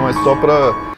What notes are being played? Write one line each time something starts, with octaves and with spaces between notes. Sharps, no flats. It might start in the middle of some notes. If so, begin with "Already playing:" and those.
Already playing: A1 G#2 D#3 B5
C#6
C#6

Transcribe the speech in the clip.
Mas só para